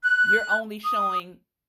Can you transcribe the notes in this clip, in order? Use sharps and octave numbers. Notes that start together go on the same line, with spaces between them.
F#6
D#6